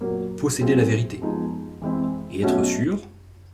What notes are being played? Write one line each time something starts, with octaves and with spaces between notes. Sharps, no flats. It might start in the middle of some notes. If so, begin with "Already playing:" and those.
A#2 F#3 A#3
F#3 A3 C4 F4 G#4
F3 G#3 B3 D#4 G#4
E3 G#3 C4 E4
B2 F#3 A3 C#4 F#4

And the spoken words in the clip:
posséder la vérité. Et être sûr,